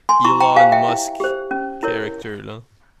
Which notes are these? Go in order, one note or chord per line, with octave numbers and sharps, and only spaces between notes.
G#5 C6
E4 A#5 C#6
G5 A#5
G4 C5 F5 G#5
E5 G5
E4
G4 C5
C#4
E4 A#4 C#5